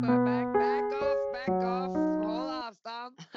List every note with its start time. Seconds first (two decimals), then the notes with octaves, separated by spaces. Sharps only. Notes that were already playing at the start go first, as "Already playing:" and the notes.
Already playing: B2
0.08 B3
0.54 G#4
1.01 C#5
1.47 F#3
1.95 D#4